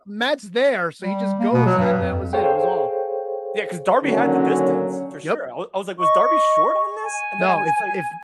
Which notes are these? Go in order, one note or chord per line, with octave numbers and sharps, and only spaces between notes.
G3
A#3
B2
F#3
G2
F2
G#4 A4 C5 C#5 F5 G5
D3 D#3 F#3 A#3 C#4
D#5 C#6
G#5